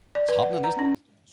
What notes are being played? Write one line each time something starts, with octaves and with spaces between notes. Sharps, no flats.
D5
B4
F#5
A#5
C#4